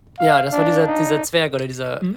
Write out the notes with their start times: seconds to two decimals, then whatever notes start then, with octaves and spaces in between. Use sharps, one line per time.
0.19 F5
0.52 D4
0.87 D#4